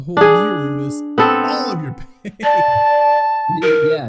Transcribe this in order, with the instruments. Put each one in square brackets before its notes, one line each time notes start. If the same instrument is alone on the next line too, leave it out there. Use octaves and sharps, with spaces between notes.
[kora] D4 G#4
B3 C4 A4
[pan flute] D5 [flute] A5
[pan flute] A#4